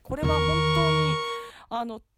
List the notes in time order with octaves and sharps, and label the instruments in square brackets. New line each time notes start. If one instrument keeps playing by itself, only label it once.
[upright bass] E2 D#3 [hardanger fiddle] A#4 C#6